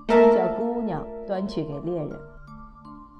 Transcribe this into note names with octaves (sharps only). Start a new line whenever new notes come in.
A3 A#3 A#4 E5 A5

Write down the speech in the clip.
叫姑娘端去给猎人。